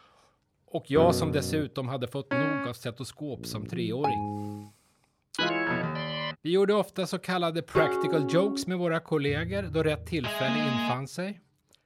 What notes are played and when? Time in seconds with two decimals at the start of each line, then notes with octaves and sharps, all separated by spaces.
0.96 F#2 B2
2.31 C#4
3.36 A#1
3.71 F3
4.04 G#2 G#5
5.39 E3 G#3 F4 G#5 B5 F#6
5.50 E4 C#5
5.67 F2 B2
5.83 D#2
5.95 D5 B5 C6
7.75 C#4 F#4 G#4
9.27 E2 A2
10.25 G#3 G#4 D#5 E5
10.48 A#3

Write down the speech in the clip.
och jag som dessutom hade fått nog av stetoskop som treåring. Vi gjorde ofta så kallade practical jokes med våra kollegor då rätt tillfälle infann sig.